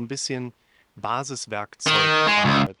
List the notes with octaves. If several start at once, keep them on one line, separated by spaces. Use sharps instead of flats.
D#3
G#3
C#2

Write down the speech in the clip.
ein bisschen Basiswerkzeugarbeit.